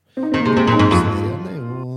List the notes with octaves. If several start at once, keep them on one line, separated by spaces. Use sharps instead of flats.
C4
D#4
D#3 C4
A#3
C3 G#3
C3 C4
A#2
D#4
G#2
F2 F4